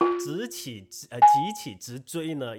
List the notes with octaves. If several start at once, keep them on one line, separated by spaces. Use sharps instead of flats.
F4
G#5